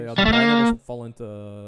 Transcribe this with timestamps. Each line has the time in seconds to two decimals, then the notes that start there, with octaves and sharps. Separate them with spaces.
0.18 G3
0.25 A3
0.33 A#3